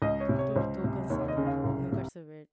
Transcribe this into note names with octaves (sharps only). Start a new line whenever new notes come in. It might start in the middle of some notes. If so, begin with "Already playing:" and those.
C#2 D#5
C#5
C3
C#5
C#2 C5
C3
D#2 C#5
D#5
C#3
F5
C2
C3